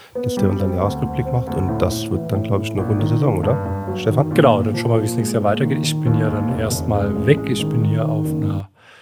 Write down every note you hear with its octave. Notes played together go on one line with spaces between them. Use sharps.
B3
G3
C4
D2
D2
C4
D2
A2
A2
E3
A2
A2
A#1
D#3
A#3
G2
G2
F#3
D#3
A#2
A#2
F3
A#2
G#3
A#2
D#3
D#3
D#2
D#2
F1
F1
G#3
A1
G#3
D#3
D#3
D#3
F#1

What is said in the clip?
dass der unseren Jahresrückblick macht und das wird dann, glaube ich, eine runde Saison, oder? Stefan? Genau, dann schauen wir, wie es nächstes Jahr weitergeht. Ich bin ja dann erstmal weg. Ich bin hier auf einer